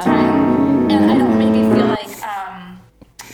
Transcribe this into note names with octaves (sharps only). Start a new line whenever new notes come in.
F#2 B2 D#3 A3 D#4
B2
C#3
B2
C#3
C#3
B2
G#2
G#2
A2
C#3
B2
A2
B2 G#3 C#4 E4